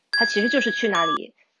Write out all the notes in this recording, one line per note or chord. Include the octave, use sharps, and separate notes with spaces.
G#6
D6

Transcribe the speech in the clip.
他其实就是去那里，